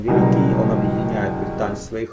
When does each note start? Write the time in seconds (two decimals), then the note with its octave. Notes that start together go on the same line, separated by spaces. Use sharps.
0.08 C#2 B2 E3 F#3 G3 A#3